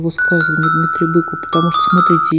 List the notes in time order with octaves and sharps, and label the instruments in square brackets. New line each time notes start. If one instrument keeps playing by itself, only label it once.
[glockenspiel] F#6
F6
E6
D6
D#6
F6
E6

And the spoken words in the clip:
высказывания Дмитрия Быкова, потому что, смотрите,